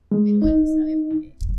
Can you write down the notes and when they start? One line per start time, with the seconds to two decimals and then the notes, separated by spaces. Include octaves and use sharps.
0.12 G#3
0.42 D#4